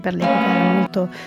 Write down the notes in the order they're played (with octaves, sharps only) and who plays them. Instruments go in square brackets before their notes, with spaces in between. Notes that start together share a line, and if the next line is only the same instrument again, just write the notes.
[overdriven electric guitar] A3 B4 [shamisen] A#3 F5 [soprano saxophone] C#4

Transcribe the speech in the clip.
per l'epoca era molto,